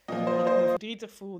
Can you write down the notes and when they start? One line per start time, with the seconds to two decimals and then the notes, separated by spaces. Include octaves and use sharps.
0.08 A#2 F3 D#5
0.27 C5
0.47 C5